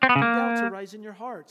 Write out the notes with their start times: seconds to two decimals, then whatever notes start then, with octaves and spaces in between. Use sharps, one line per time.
0.03 C4
0.09 B3
0.16 C#3
0.22 A#3